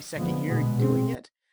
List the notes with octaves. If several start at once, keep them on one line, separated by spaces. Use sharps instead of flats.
D3 F3 G#3 B3
B2 G#3 B3
B2 G#3 C4